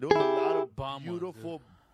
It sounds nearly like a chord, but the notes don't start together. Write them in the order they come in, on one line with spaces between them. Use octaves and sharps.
G#4 E4 G4